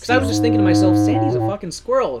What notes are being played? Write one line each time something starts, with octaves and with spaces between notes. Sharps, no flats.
G#2
F#2
G#2
A2
B2
A2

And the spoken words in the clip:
Because I was just thinking to myself, Sandy's a fucking squirrel.